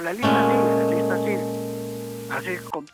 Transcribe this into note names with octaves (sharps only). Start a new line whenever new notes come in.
A#2 G#3 A3 C#4